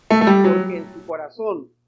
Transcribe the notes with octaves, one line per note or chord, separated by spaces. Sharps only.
A3
A3
G3
F#3